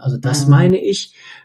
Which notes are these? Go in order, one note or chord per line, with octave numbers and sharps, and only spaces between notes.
C#3
D3
C#3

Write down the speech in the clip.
Also das meine ich,